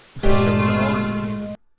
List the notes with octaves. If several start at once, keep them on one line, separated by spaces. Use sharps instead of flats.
G1 A#2 G#3 A3 F4 G4 D5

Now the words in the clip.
so's all entertainment.